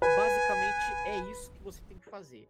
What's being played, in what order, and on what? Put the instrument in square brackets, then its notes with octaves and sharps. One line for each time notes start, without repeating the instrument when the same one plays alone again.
[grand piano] B4 [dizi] G#5